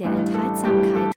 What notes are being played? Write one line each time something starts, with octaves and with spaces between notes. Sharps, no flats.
A1 G2 E3
A4
A1 G2 E3 G4
A4